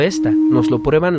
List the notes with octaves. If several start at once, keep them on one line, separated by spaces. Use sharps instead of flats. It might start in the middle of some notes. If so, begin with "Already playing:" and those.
D#4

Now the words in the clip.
esta, nos lo prueban